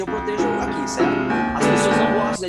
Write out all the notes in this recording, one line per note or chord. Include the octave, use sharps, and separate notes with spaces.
F2
C3 F3 G#3
F2
C3 F3 G#3
D#2
D3 G#3 B3 D4
D#2